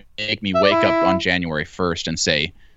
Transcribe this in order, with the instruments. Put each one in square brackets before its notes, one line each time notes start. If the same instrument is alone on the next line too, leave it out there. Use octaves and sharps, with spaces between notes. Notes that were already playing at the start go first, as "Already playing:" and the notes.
[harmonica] E5
D5
E4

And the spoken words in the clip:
make me wake up on January 1st and say,